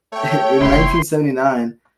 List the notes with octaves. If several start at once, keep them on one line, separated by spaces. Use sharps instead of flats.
A3 C#5 G5
F1 E4 C6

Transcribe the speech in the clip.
In 1979,